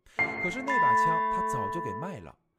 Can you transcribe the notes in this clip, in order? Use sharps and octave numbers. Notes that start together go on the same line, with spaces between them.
A3 C7
B5 A6